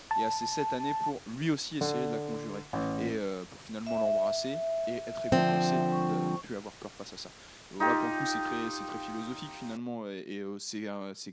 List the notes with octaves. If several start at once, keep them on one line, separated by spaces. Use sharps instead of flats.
A5
D3
A1
E5
D3 F3 C4
C#6
D#4 F4 G4